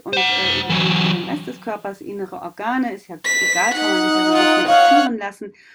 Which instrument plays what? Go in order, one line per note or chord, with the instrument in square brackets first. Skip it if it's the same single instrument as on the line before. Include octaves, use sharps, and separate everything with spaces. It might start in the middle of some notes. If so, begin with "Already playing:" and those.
[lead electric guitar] C5 F#5
E3 F#3
[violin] B6
[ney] D#4 [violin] F#5
[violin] F4 F#5
[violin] C#5 F#5 [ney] F5